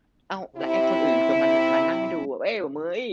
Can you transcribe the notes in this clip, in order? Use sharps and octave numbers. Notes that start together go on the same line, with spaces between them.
C3 E4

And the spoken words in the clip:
เอ้าแล้วไอคนอื่นคือมันมันนั่งดูเอ้ยมือ